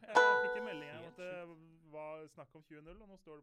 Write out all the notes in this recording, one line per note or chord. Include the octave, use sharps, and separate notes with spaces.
B3 A4 B4